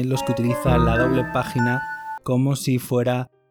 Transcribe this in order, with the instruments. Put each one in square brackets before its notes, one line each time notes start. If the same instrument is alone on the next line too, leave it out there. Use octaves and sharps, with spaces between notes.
[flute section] C#4 G#5 A#5
D4 C#5 C6
[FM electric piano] C2 E3 [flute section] A#4 D#6
[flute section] D#4 E4 G6 [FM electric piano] A6
[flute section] A5
[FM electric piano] A5 [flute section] F#6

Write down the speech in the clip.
en los que utiliza la doble página como si fuera